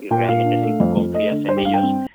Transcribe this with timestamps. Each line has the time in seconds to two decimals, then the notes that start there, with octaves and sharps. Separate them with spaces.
0.10 A#2 G5
0.28 A#2 F5
0.44 D4
0.62 A3
0.80 F2
0.97 F2
1.13 A3 D#5
1.31 D3
1.48 G2 C5
1.57 G4
1.65 G2 F5
1.74 G5
1.83 C4